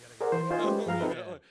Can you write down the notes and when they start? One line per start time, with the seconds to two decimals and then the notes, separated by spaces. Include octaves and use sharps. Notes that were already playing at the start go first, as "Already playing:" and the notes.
0.21 G#4 A#4 C5 D5 F#5
0.32 E3 C5
0.50 D#4 F4 C5 D#5 G#5
0.64 G#3 A3 C#4 G4 B4
0.86 G2 F3 G#4 F5 A#5 F6
1.00 C4 D#4 A4 B4 E5